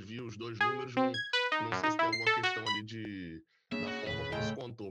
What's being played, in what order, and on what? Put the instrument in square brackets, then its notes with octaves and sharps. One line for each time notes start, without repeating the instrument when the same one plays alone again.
[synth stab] G#4
C4
G#6
B4
D#4
F#2
D#4
E4
C7
A4
F#4
B5
[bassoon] C#3 [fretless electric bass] A#3 C4 D4 [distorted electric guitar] E5
[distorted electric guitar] F#4
[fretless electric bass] F1 D#2 [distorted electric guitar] B4
[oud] A2 C#3 A3 [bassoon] G#3 [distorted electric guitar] G5